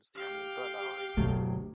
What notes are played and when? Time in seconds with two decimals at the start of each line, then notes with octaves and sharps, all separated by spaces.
0.15 G4 F5 G5
1.17 F#1 D2 B2 F#3 A3